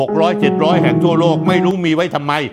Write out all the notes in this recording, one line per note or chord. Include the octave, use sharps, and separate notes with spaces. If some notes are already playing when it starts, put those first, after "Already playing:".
G#3
F#3
E3
D#3
D#3
F#3